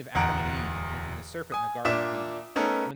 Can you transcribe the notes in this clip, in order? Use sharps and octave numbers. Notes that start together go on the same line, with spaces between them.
D1 E2 F#5 A#5 D7
G#5 D#6
A#2 D4 E5 E7
A3 B3 C#4 D#4 A4 A#4